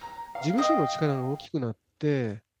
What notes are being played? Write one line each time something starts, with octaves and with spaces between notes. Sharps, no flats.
A#5
F5
D#5 G5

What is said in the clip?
事務所の力が大きくなって、